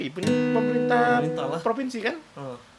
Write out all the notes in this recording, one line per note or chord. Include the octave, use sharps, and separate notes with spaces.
D#3 B3